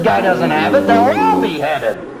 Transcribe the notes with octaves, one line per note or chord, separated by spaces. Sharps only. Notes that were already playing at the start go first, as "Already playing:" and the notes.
A#2
B2
A#2
G#2
G2
G2
G#2
F#2
F#2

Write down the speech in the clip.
guy doesn't have it. They'll all be headed